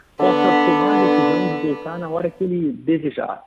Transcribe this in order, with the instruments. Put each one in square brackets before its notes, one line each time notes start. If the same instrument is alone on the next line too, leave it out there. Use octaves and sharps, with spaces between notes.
[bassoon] D3 [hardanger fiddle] B3
[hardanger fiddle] B3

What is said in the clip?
possa tomar a decisão de voltar na hora que ele desejar.